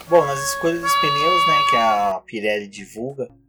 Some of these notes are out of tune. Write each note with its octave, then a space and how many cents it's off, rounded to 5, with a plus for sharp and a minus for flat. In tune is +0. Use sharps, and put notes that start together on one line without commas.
C#5 +0
C#5 +35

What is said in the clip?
Bom, nas escolhas dos pneus, né, que a Pirelli divulga,